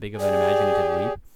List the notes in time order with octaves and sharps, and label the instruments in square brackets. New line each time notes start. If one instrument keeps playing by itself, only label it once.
[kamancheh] G4 G#4 [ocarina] D5